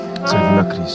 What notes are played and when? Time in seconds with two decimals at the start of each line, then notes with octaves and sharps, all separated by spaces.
0.23 C#4
0.31 G3 D#4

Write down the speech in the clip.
Servindo a Cristo.